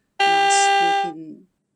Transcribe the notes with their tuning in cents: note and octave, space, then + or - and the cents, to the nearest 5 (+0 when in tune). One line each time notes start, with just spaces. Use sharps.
G4 +25